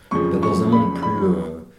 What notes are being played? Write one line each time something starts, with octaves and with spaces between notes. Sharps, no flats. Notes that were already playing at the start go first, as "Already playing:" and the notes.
F2 C#3 F3 C#6
C#6
B5
B5